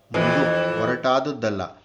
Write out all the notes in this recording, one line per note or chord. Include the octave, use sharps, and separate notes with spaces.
F2 E3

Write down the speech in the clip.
ಮೃದು, ಒರಟಾದದ್ದಲ್ಲ.